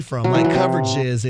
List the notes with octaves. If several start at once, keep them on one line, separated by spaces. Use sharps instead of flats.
F#3
E3
F#3
C3